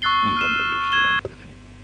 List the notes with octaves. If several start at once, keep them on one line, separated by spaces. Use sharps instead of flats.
C#6 E6 F#6 A6 C7 G7
F6 D#7 E7
G#6 E7 G7